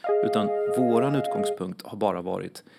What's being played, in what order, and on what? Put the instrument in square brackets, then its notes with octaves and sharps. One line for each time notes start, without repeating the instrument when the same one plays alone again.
[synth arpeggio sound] G#4 D#5 F5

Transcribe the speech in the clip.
Utan våran utgångspunkt har bara varit